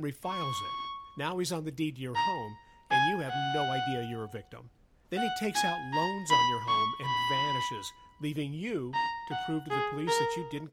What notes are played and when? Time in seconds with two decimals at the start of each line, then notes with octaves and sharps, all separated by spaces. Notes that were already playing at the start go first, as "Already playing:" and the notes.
0.27 C#6
2.15 A#5
2.91 G#5
3.29 F#5
5.17 F#5
5.55 G#5
5.93 A#5
6.30 B5
6.68 C#6
7.06 B5
8.95 A#5
9.32 F#5
9.70 G#4
10.08 A#4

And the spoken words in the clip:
refiles it. Now he's on the deed to your home, and you have no idea you're a victim. Then he takes out loans on your home and vanishes, leaving you to prove to the police that you didn't